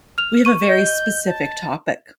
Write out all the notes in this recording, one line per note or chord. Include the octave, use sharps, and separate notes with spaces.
F6 F7
C#6 D#7
D#5 G6
A5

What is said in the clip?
we have a very specific topic